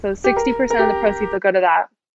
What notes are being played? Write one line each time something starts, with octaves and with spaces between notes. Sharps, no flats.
G4
A#4
A#4
G4